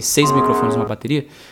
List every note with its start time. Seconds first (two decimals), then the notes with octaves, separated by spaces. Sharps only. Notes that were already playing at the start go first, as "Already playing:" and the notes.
0.22 F#2 B3 G#4 C6